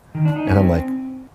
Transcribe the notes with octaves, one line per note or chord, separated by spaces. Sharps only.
D#3
D4
D#4
C#4
C4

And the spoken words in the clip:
And I'm like,